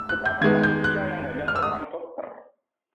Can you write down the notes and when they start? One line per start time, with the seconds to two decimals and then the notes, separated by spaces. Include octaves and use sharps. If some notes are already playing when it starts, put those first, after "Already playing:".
Already playing: E6
0.09 F#6
0.26 G6
0.41 D#3 G#3 B3 G#6
0.64 G6
0.84 F#6
1.48 F6
1.56 E6
1.62 D#6